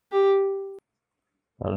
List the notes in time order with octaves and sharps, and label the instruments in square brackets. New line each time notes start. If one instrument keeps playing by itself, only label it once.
[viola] G4